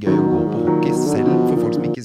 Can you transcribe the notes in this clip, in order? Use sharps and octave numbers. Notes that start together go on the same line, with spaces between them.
F#2 D#3 F#3
F#2
B2
A#2
G#2
A#2
D#3 F#3
B2
D3
B2
D3 F3
D3
D#3
A#2 D#3
D3 F3